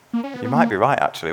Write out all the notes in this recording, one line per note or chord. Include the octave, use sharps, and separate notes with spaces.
A#3
C#4
B3
B3
A#3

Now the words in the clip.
you might be right, actually.